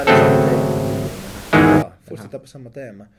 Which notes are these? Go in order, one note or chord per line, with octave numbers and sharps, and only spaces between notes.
G#1 C#3 F#3 A3 C4 A4
E2 G#2 D#3 E3 G#3